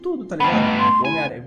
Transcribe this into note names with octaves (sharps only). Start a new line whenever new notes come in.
G2 B3 B5
A3 D#5
C6
E4 G#5